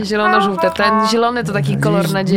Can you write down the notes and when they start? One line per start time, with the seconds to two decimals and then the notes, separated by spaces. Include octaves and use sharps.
0.24 F#4
0.34 G4
0.57 E4
0.80 A3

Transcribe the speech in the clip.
Zielono-żółte. Ten zielony to taki kolor nadziei.